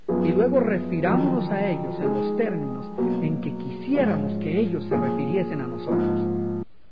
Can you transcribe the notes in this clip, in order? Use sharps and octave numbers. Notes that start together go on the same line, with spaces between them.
F#2 F3 B3 F4 G#4
F2 D#3 F#3
G#3 D#4 G#4
B2 F#3 A#3
G#2 F3 G#3 C#4 F4
A#2 F3 A#3 C#4 G#4
G#2 F3 A#3 D#4